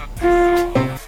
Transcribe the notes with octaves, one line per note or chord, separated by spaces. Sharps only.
F4
C3 C4